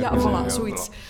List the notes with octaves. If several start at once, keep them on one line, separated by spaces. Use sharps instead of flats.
D2 C3 B3